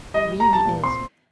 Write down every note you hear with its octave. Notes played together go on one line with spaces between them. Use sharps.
G3 D#5
G3
A#5
G3 A5
A#2
C4 C6